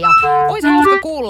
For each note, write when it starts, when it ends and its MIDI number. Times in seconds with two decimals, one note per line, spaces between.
0.04 0.22 88
0.22 0.48 50
0.63 0.84 62
0.84 0.95 67